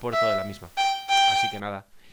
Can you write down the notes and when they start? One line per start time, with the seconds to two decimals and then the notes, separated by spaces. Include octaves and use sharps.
0.13 E5
0.78 G5
1.09 G5